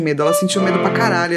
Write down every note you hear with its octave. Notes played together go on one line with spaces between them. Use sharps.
D5
C3 F3 A3 D5